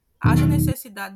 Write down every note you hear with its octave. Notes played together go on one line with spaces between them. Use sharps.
E1 E2 D#3 F#3